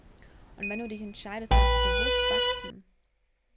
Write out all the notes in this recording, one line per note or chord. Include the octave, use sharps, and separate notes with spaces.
D#7
A#1 B4 G5